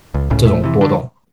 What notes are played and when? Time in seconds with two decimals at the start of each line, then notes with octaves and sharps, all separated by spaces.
0.14 C#2
0.30 F#1 C#2 A2 C#3
0.44 F#1 F2 A#2 A3
0.62 F2 C3 E3
0.81 D3